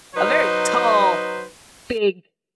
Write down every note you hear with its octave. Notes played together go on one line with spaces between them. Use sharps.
F#3 D#4 B4 C5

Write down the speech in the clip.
a very tall big